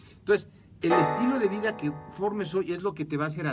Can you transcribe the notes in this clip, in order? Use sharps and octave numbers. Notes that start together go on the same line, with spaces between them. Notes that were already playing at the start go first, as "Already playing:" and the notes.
B3 D4 D#4 F#4 G#4 A4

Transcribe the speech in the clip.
Entonces, el estilo de vida que formes hoy es lo que te va a hacer a